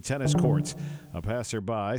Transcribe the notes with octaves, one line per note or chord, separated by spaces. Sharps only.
D3
F3
D3